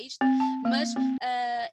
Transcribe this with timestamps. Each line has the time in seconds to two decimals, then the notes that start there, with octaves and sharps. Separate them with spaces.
0.21 C4
0.40 A5
0.65 A#3
0.96 C4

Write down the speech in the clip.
isto, mas uh,